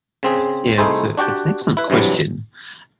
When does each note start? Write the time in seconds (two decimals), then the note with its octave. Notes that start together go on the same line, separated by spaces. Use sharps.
0.23 C#3 C4 G#4
0.78 C2 A3 D#4 E4 G#4 C5
1.17 D4 F#4 G4 D5 G5
1.77 E4 B4
1.90 G2 C3 E3 F#3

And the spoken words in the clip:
Yeah, it's, a, it's an excellent question.